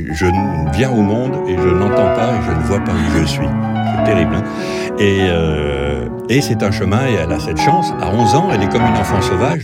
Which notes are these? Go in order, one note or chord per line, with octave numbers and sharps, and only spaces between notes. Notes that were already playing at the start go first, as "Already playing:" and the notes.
G5
G#5
C#3 A5
G#3 G5
D3
F#3
B2
B3 E5
F5
A#2 F#5
A#2
D2
C#3
A2
G5
A2
F#5
F5
D2 E5
E3
F#3
B3
G#3 F#5
B2
A#2
F#3
A2 G5
A2
B3
D#3
G3 G#5
B2
B2 G#5
C#2 G5
E2 F#5
B2
C3